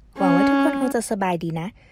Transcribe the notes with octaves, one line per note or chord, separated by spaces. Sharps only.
C#4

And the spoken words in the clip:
หวังว่าทุกคนคงจะสบายดีนะ